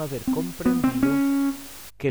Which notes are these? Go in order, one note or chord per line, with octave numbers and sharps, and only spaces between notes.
C4
B3
C4
C#4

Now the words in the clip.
haber comprendido que